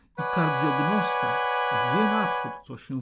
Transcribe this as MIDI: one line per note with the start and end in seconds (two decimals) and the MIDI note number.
0.19 2.58 71
0.19 2.58 73
0.19 2.58 74
0.19 2.58 78
0.19 2.58 80
0.19 2.58 83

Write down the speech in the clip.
i kardiognosta wie naprzód, co się